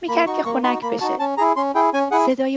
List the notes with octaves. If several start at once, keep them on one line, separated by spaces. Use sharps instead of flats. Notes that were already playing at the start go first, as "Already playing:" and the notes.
A#3 B5
D#4 F#4 C#6
A#3 C#6
D#4 F#4 C6
A#3 B5
D#4 F#4 A5
C#4 A5
E4 G#4 A#5
C#4 C6
E4 G#4 G5
C#4 G#5
E4 G#4 F#5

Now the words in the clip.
می‌کرد که خنک بشه. صدای